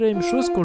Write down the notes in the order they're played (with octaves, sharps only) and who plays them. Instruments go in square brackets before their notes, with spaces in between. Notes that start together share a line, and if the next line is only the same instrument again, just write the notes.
[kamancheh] F4